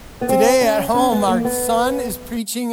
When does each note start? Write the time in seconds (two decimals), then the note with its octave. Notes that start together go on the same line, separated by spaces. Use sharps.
0.21 B3
0.29 C4
0.61 C#4
0.94 C#4
1.12 B3
1.28 A#3
1.45 B3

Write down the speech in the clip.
today at home, our son is preaching